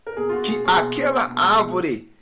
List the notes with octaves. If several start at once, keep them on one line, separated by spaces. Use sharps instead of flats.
A#4
B2 G#4
F4
B2 F#4
B2 G#4
B2 G#4
B2
B2
B2
B2
G#3
B2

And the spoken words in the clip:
que aquela árvore